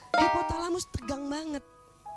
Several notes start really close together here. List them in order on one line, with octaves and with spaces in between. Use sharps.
F5 D#4 G4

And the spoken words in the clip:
Hipotalamus tegang banget.